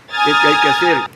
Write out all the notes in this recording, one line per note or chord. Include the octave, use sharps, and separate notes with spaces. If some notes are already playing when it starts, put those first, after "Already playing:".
G#5 A#5 D#6 F6 G#6 A6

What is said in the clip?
¿Qué hay que hacer?